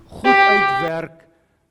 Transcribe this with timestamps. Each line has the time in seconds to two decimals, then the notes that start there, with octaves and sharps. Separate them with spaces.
0.24 G4